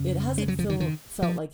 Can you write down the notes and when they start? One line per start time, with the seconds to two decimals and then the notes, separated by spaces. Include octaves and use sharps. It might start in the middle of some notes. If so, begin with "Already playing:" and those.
Already playing: F2 C#3
0.38 G#3
0.48 F#3
0.59 F3
0.70 D#3
0.80 D#3
1.22 F3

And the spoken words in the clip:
it hasn't feel, felt like